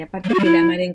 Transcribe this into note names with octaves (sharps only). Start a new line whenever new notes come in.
F#3
A#3
F#4
G3
E4